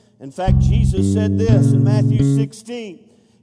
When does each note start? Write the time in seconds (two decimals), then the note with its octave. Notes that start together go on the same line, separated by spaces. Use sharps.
0.48 F1 C2
0.97 G2
1.49 A#2 C#3
2.19 C#3